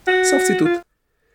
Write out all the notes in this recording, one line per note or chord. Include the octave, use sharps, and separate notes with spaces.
F#4
F4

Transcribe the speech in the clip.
סוף ציטוט.